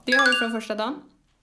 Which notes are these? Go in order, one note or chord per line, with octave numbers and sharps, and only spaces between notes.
G#6
D6
F#6
F7